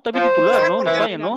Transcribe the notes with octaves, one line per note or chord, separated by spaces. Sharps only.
F3 C5
D#3
E3